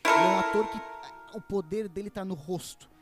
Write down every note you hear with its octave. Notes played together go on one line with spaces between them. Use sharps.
E4 F4 A4 A#4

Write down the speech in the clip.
Ele é um ator que ah, o poder dele tá no rosto.